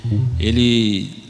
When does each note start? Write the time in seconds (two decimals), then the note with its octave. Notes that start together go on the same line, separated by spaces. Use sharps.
0.04 A#2
0.11 G#2
0.18 C3
0.25 B2
0.32 E2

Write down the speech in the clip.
ele